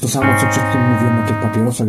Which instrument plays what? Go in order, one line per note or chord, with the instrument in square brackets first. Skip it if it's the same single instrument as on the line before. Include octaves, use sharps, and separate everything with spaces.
[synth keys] G#2 [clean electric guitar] C4 C#4 [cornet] D#4